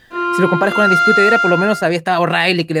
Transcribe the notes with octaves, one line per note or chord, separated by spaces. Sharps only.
F4
F5